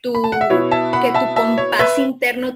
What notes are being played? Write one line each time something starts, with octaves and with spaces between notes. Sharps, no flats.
B5
A5
F#5
E5
B2 B3 E4 C#5
E5 A5
F#5 B5
E5 A5
E5 A5
C#5
B4 E5